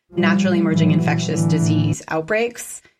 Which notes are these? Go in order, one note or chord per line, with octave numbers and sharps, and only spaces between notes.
A#2 F3 G3
A2
A2 E3 F#3
A#2
A2 D3 E3
A2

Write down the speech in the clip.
naturally emerging infectious disease outbreaks,